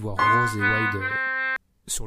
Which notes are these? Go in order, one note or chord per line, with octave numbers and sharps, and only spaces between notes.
B3 C6
B3
C4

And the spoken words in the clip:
voir Rose et Wide euh, sur